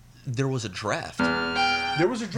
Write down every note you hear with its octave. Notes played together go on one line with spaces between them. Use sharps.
E2 F6
G5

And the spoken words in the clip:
There was a draft. There was a draft.